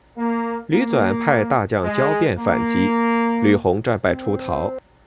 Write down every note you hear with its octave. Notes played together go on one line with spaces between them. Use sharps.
A#3
A#3
G#3
A#3
C4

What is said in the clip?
吕纂派大将焦辩反击，吕弘战败出逃。